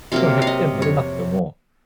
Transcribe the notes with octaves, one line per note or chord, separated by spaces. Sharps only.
C3 F#3 A#3 F5
F5
D#5
C#5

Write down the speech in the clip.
でも100点取れなくても、